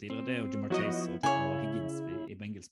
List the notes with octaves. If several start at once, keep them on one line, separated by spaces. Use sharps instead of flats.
C4
F3 F#3 B3 E4 F#4 D#5
C#3 E4 C#5 G#5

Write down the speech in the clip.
tidligere. Det er jo Jamar Chase og, og Higgins i, i Bengals.